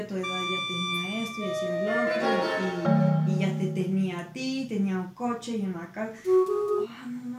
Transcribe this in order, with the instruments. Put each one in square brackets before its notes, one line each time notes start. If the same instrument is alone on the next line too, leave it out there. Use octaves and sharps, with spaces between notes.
[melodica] D6
[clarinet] D#5
[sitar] F4
E4 B4
[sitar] C4 C#4 A#4 [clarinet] F#4
[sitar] G#3 A4 A#4 [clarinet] F4
[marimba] D#3 F#3 A3
[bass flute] F#4
G#4
G#4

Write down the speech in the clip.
a tu edad ya tenía esto y hacía el otro y, y, y ya te tenía a ti, tenía un coche y una casa no